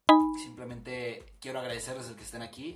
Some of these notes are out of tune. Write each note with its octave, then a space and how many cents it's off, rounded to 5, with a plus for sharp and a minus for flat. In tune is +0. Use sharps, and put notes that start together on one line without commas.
D#4 +0 G#5 -15 B5 +0